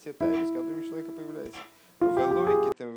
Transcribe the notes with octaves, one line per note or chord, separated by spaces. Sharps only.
E4
F4
G4
G4
G#4